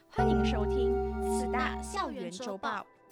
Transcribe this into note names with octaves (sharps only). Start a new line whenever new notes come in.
C2 A3 G4 F#5 A#5 F6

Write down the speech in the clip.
欢迎收听此大校园周报。